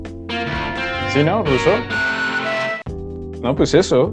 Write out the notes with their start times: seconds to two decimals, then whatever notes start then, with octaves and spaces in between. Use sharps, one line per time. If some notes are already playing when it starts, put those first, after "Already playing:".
0.30 A#3 F4
0.46 D2
0.77 C4
1.47 F#3 A#4
1.90 C3 A3 F#6
2.44 E5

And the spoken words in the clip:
¿Sí, no? ¿Ruso? No, pues eso.